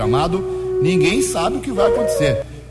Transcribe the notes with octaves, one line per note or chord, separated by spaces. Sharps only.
F#4
F#4
A#4
D#5
C#5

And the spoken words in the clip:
Amado. Ninguém sabe o que vai acontecer.